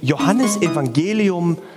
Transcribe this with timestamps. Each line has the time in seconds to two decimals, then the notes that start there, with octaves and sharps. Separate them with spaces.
0.20 C#4 D#6
0.43 G#3 C#6
0.66 E3 D#6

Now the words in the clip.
Johannesevangelium,